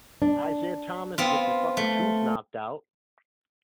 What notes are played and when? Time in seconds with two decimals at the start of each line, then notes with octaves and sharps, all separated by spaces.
0.22 D4
1.18 B3 C4 F4
1.77 A3